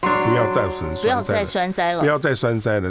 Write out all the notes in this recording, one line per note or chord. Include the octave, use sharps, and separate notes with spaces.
F#3 D4 C#5 C6